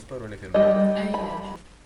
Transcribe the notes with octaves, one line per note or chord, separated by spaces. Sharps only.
G3 D#5
B5